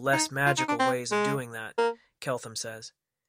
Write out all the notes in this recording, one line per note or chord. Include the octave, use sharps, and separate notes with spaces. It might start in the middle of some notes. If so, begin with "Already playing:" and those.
D#4
F4
D#4
D4
C4
G#3
A#3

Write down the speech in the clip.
less magical ways of doing that, Keltham says.